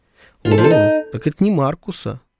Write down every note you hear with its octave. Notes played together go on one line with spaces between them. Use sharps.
F4
A4
F3
A4
D#4